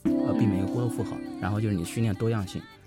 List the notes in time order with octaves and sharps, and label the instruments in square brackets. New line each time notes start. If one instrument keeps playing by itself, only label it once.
[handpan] C4 D4 E4